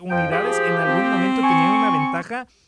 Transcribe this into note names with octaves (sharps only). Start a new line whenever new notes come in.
F2 F3 G5
F3 G4 G#4
C4
G#5 C#6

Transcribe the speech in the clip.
unidades. En algún momento tenían una ventaja